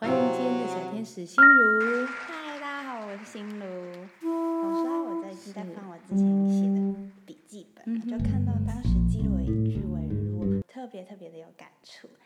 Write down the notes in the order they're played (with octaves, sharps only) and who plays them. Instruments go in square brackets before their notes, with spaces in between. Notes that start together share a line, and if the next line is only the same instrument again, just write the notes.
[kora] C3 E4 F5 [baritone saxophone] F#3
[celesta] F6 A#6
[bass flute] E4
[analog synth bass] G3
[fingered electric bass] G1
A#1
C2
A2
D2
G#2
G2